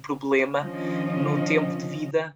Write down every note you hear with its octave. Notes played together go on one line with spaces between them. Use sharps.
D#3 F3 C#4 D4 D#5